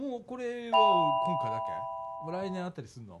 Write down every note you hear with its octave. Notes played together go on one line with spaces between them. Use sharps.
E5 G5 B5 F7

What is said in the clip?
もうこれは今回だけ？来年あったりすんの？